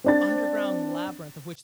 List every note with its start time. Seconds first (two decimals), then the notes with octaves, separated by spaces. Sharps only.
0.04 C4 D4 A6